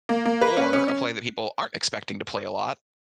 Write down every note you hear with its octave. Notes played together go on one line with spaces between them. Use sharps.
A#3
A#3
B4
C#4
C#4
C#4